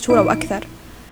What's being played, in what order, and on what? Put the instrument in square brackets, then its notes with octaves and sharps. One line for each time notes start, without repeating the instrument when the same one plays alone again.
[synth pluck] A#1 D#4 E4 D7